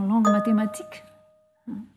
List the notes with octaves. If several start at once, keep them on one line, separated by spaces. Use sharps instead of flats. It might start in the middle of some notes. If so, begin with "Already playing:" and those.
D#5 D#6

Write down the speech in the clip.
langue mathématique,